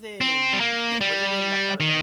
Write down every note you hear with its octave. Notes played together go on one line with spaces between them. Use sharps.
C4
G3
A#3
G3
D#3